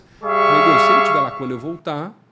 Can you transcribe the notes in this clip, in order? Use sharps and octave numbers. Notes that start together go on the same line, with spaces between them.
G3 G#4 E5 F5 C#6